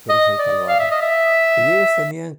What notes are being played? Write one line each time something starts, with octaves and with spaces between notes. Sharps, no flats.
D#5
D5
F5
E5
D#5
E5